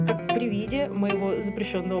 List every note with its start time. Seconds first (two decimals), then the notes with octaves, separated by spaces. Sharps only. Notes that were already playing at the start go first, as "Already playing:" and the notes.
Already playing: E3
0.09 E4
0.29 F4
1.10 G4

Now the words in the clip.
как при виде моего запрещенного